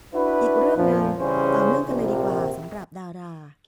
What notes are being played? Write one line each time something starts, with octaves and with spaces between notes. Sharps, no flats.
D4 E4 F#4 B4
F2 A#2 F3
C#3 E3 G3 C#4 G#4 C5
A#1 C3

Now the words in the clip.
อีกเรื่องหนึ่งต่อเนื่องกันเลยดีกว่าสำหรับดารา